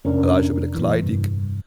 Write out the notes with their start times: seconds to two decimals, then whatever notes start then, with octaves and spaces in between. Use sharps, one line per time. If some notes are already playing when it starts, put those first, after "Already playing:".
0.05 F1 C#4 D4 A#4
0.75 A#2 E3
0.99 G2 C3